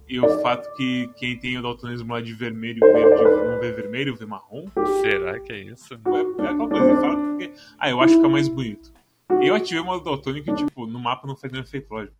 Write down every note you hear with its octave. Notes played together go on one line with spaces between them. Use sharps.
D5
C5
D5
C5
D5
C5
B4
G4
F#4
D4
D4
C4
D4
E4
F#4
D4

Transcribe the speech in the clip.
E o fato que quem tem o daltonismo lá de vermelho verde não vê vermelho, vê marrom. Será que é isso? É, é aquela coisa, ele fala porque. Ah, eu acho que é mais bonito. Eu ativei o modo daltônico e, tipo, no mapa não faz nenhum efeito lógico.